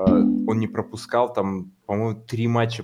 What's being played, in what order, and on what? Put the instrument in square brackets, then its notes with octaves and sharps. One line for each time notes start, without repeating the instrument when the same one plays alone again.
[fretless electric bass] G#3 B3 C#4 D4